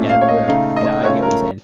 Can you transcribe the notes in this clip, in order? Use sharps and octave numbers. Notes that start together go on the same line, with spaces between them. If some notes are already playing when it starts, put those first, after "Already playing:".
Already playing: A#2 A3 C#4
F5
C#5
D#5
C#3 A3 D#4 F5
D#5
C#3 A3 C#4 F4 C#5
A#4